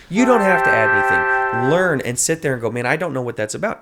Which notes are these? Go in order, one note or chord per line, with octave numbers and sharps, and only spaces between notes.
G4 C5 E5 G5 A5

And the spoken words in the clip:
You don't have to add anything. Learn and sit there and go, man, I don't know what that's about.